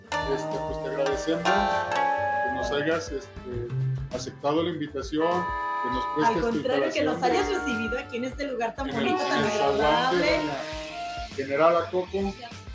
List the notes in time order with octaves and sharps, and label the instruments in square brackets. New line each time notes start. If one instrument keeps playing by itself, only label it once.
[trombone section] D#3 [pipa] D4 D5 [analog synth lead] A#5
[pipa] G4 [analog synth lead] D5
[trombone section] F3 G#4 [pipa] A3 F4 G4 [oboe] G5
[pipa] C#4 A4 [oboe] G#5
[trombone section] F2 B2 G3
[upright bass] G#3
A2
C3
C#3
C4
[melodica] E4 G#4 D5
[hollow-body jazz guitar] D4 F#4 [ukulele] A#4 [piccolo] C7
[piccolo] F6
[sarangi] F#4
G#3
C6
A#4
D#3
F5